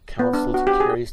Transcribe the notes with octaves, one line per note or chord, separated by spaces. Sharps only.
B3
D4
F#4
G4
G#4